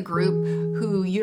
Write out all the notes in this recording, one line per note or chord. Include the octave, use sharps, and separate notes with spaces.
E3 G#4